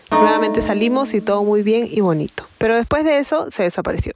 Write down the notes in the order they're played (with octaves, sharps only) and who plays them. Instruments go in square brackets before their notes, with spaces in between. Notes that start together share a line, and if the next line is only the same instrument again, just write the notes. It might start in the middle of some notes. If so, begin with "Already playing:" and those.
[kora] A3 D4 D#4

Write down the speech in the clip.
nuevamente salimos y todo muy bien y bonito. Pero después de eso se desapareció.